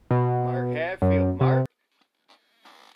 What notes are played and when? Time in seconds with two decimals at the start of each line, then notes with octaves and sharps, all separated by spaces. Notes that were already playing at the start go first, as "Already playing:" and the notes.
0.11 B2
1.02 F#2
1.41 C3